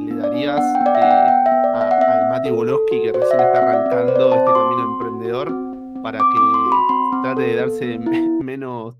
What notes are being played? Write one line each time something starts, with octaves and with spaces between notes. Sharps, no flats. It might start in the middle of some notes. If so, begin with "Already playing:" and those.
Already playing: D4
B3
D5
D4
B3 F#5
G5
B3
D5
E5
B3 F#5
G5
B3 G5
E5
B3
D5
B3
E5
F#5
C4 E5
C4
A4
A4
F#4
F#4 C5
D5
E5
F#4 F#5
E5
C4
D5
C4
B4
C4 C5
D5
C5
C4 A5
D6
F#4 C6
C4
F#4
F#4
C4
C4
C4
C4 D6
D6
C4
C6
F#4
B5
C4 C6
C4
A4
B3
B3
E4